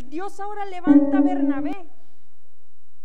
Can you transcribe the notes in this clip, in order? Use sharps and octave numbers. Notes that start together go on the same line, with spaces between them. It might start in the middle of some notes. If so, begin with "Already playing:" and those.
C#4 D4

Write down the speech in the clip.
Dios ahora levanta a Bernabé